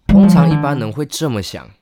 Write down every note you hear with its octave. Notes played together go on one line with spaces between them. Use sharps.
G3
F3
E3
D3